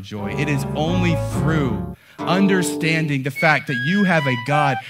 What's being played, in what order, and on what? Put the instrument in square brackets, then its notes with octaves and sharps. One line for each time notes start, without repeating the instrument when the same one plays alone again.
[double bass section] D2 C#3 G3
A1 B3 C#4
C#2 G2 A#2 C#3 F3 F#3
[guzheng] G2 D3 A3 A#3 G4
[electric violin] C#7
G#6
B5
G5